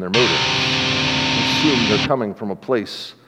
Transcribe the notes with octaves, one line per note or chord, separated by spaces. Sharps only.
D2 C3